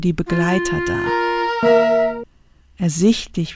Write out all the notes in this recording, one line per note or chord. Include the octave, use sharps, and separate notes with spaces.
F4
A#4
A#3 E5